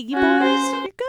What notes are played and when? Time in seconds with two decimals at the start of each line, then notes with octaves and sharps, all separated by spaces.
0.13 C#4 F#4
0.43 C5